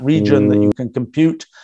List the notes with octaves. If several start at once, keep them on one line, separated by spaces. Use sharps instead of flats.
G#2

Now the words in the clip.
region that you can compute